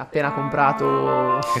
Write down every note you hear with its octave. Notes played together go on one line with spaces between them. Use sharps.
A3
A3
C4
D4
F4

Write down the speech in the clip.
appena comprato... È